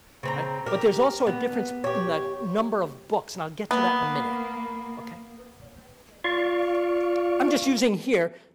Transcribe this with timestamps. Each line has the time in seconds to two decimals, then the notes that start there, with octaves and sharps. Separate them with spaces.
0.23 C#3 C4 A#5
0.66 G4 A#4
1.27 B3
1.84 G4 C#5
3.71 A#3 B3
6.24 F4 D5 F5 C#6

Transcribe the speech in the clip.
right? But there's also a difference in the number of books, and I'll get to that in a minute. Okay? What's the Bible that you were using? I'm just using here